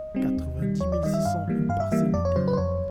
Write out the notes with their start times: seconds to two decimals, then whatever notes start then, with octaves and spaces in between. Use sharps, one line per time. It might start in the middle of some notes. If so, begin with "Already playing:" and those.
Already playing: D#5
0.15 G3 C4 D#4
0.37 D#2
0.59 D#3 G3
0.81 D#2 C#5
0.92 D5
1.03 D#3 G3 D#5
1.14 E5
1.25 G2 F5
1.48 E3 G3 A#3
1.69 G2 F5
1.80 E5
1.92 E3 G3 A#3 E5
2.14 F2 D5
2.25 C#5
2.36 C#3 F#3 C5
2.48 B4
2.53 C5
2.57 F2 C#5